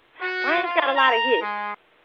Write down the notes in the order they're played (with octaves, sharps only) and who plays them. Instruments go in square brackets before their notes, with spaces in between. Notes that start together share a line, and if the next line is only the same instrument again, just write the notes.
[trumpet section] F#4
F4
A#5
G#3